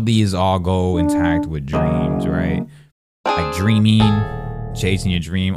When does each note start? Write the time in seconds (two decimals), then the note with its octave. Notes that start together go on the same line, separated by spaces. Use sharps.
0.93 D4
1.73 F#2 C#3 F#3 A#3 D#5
3.26 C4 D4 G#4
4.00 D#1 A2 G#4 A4